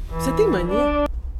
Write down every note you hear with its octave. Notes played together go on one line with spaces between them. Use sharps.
E3
D4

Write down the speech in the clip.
Você tem mania?